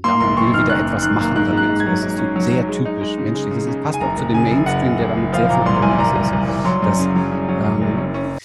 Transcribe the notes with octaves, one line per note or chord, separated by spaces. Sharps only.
A#3 C6
F#1 C6
F#1 C#6
D#3 F6
F#2 F#6
D#3
D#3 F#6
A#3
G#2 F#6
G#2
F#6
G#2
G#6
F#3
G#2
C#4
F#3
F#3
G#3
D#4
G#3
C#3
G#3
C#3
C#3
C#3
G#5
F#1 A#5
F#1
C#3 G#5
F#1
F#1 F#5
F#1
F#1
F#1
F3 F5
A#2 A#5
C2 C6
C2 G#5
C2 A#5
C2
C2
C2
F#3 C6
F#2
C#3
F#3
C#3
F#3
F#2
F#1
C#4
C#4